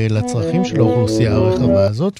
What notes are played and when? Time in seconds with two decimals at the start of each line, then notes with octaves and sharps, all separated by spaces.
0.15 B3
0.32 E3
0.48 B3
0.65 A2
0.81 B3
0.98 A2
1.15 E2
1.30 F#3
1.47 E2
1.64 G3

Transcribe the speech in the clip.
לצרכים של האוכלוסייה הרחבה הזאת,